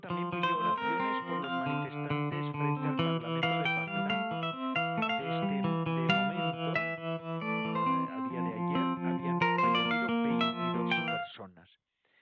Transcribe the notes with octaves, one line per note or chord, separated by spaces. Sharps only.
F3
F3
C5
A3
C4 A#4
C4
F3
C4 F5
D3
D3
D3
D3
D3
C4
E3
E3
E3 F5
E3 G5
G3 F5
A3 F5
E3
E5
C4
E3 F5
A3 E5
F5
E3
G3
E3
E3
G3 F5
E3
E3
E3 E5
E3
E3
A3 D5
E3
C5
C4
C4
F3
F3
C4
F3
F3
F3 A#4
A#3 C5
D5
A#3
F5
A#3
F3
E5
F3
A#3
G5
E3
F5